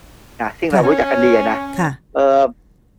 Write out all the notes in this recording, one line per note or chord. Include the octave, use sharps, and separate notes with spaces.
C#4